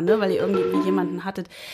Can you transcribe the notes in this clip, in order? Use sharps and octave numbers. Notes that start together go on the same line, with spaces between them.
A4
A#4
F#4
D4